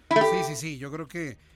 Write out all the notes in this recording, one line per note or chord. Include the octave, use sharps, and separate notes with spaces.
E4
A3
G4